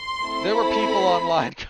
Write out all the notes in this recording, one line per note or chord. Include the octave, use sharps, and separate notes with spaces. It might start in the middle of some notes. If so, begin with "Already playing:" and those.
Already playing: C6
A3 C4 E4 A4
B5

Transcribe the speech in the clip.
there were people online